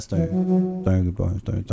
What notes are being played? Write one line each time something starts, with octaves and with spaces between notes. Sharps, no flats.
E3
F#3
F#3